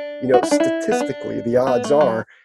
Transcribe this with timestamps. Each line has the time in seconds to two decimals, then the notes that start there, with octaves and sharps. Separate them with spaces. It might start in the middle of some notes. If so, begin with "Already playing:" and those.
Already playing: D4
0.34 F#4
0.43 E4
0.51 D4
0.60 E4
0.92 B3
1.01 D4
1.67 B3
1.84 A3
2.01 F#3